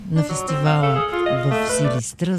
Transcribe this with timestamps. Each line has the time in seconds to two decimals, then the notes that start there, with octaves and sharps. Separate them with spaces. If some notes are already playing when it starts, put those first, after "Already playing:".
0.16 D4
0.29 F#3
0.48 C4
0.66 F5
0.83 A4
0.96 G#4
1.12 F4
1.26 D#5
1.37 F5
1.51 A3
1.69 B4
1.84 D5